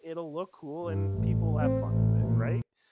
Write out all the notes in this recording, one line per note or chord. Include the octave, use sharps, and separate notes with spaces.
G2
A1
C4
A1
A#2